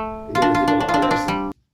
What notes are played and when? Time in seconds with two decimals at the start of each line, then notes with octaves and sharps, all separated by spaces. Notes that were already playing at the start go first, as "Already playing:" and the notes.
Already playing: A3
0.35 F4
0.42 D4
0.55 F4
0.68 D4
0.80 D4
0.89 F4
0.94 D4
1.02 C4
1.11 D4
1.28 G3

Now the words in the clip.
ik denk dat je belangrijkste